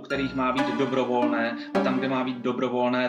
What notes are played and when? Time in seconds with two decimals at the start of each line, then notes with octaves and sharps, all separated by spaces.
0.10 B1 F6
0.57 D4 G#5 B5 D6
1.22 D4
1.75 G3 C#4 G4